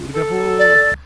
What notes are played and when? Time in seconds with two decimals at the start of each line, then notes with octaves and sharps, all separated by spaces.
0.14 A4
0.58 D5